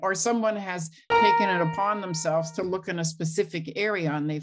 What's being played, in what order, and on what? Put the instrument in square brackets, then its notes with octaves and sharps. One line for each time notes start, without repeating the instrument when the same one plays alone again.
[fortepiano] A#4 A#5